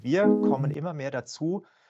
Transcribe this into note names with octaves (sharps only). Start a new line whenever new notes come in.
G#3 B3 D#4 G#4
D3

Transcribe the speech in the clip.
Wir kommen immer mehr dazu,